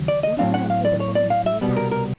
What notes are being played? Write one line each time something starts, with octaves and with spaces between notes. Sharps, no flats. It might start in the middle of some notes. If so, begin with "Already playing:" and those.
Already playing: D#2 C#3 F#3
D5
D#5
A2 F#3 A3 C4 F5
F#5
F5
D5
C#5
D5
F5
E5
C2 B2 G3 B3
A#4
A#4